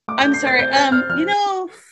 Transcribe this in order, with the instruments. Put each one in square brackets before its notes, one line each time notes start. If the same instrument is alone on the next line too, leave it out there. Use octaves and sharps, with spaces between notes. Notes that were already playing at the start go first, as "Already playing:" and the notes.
[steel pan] A3 [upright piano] D6
[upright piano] G6
[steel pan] A4
[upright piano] C7
[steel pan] C5 [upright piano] A6
[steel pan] C4 [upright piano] G6
[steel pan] C5 [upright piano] A6
[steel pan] C4 [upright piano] F6
[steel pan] F3 [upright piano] F6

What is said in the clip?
I'm sorry. Um, you know,